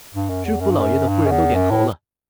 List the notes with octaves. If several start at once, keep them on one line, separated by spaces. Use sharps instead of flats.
G2
F#2
E2
F#2
G2
F#2
G2
F#2
E2
F#2
A2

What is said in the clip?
知府老爷的夫人都点头了，